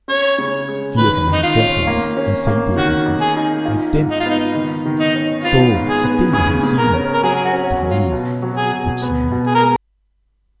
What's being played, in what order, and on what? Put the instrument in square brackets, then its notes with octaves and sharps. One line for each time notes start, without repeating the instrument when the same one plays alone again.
[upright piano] C#4 [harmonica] C#5
[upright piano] C#3
G#3
[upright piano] D#3 [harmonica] B4
[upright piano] D#3 [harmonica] D#4
[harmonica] F4
[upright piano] C#4
A#3
C#4
A#3
[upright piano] D#3 [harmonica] F#4
[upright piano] D#4
[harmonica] G#4
[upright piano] D#4
F4
G#2
[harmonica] D#4
F4
[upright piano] B3 [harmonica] D#4
[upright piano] D#3
D#3
[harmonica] D#4
[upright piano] C#4
[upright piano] B3 [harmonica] F4
[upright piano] G#2
[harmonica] G#4
[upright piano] B3
[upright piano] C#3 [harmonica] G#4
[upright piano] C#3
[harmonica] A#4
[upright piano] C#4
[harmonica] A#4
[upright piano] F#3 [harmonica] G#4
[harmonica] G#4
F#4
[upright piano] C#4
F#3
[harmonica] F4
[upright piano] B2
F#3
[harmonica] G#4
[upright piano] B2
B3
B2
[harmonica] G#4
A#4
[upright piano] G#3